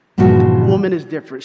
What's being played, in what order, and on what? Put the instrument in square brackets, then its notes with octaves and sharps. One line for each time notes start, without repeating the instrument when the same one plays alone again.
[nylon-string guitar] G2 A#2 C#3 E3 F3 F#4